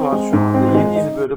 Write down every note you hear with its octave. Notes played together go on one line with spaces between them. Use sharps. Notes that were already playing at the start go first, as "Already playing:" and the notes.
Already playing: C4
G#3
G#2
C4
G#3
D#4